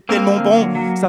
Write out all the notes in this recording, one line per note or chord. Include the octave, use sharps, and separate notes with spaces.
A#3 C4 A#4
D3
F#3
F#3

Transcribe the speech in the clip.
tellement bon, ça